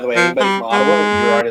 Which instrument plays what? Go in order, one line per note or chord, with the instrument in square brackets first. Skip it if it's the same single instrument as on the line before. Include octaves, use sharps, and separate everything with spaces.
[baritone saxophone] F3
G#3
G3
G#3